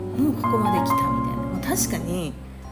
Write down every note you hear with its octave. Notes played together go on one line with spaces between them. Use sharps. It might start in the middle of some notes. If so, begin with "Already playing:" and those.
Already playing: F#3
A#2
A#2 C6
G#5
C#4 A#5
C6
A#2
C#4
A#2
C#4